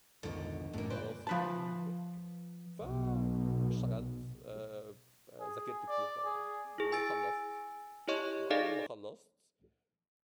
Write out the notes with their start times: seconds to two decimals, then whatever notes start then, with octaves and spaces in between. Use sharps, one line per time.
0.23 B1 F2 G#2 D3 D#3
0.74 A1 F#2 A2 A#3
0.90 A#2 D3 G#3 B4 C5 D5
1.27 F3 B4 A5
2.81 B1 B2
5.41 G#4
5.89 D5
6.26 G#4
6.78 E4 G#4
6.92 G#5 E6 A6 D7
8.08 E4 G4 C#5 D#5 C#6
8.50 D#4 G#4 A4 D5 D#5 F5